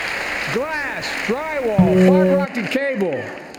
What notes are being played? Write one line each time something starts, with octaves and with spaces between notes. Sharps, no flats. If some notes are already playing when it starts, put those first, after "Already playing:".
F#3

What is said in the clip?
glass, drywall, fiber optic cable,